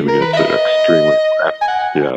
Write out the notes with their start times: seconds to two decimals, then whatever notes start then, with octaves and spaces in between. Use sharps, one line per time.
0.08 A#4
0.22 B4
0.33 E5
0.37 D#5
1.62 G#5
1.68 F#5